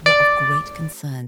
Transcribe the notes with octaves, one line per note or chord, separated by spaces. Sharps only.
D5